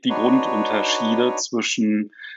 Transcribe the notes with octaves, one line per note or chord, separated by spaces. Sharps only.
D4 D#4 F#4 B4 C#5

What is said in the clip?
die Grundunterschiede zwischen